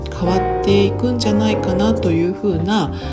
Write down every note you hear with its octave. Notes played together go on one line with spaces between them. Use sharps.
A#2 D#3 G#3 F#4
G#2 A#3 C#4 D4
F2 C#3 E3 C4 G#4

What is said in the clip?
変わっていくんじゃないかなというふうな